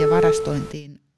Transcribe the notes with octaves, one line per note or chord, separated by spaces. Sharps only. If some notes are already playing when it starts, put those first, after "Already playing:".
Already playing: A4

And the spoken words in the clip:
ja varastointiin